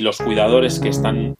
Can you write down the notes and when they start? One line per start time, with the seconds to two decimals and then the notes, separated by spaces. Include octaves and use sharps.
0.20 C#2 G#4
0.36 E3
0.51 E3
0.67 C#3
0.82 C#3
0.98 C#2